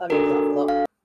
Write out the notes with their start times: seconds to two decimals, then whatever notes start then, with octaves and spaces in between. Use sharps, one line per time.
0.10 D4 F#4 A4 A#4
0.68 F5